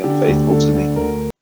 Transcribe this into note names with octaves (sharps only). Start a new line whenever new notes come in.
D3 G4
D2
D3 A4
D2
D2 A#4